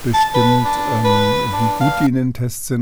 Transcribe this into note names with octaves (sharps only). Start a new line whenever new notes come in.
A5
B4
D4
B4
D4
F5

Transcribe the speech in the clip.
bestimmt, ähm, wie gut die in den Tests sind.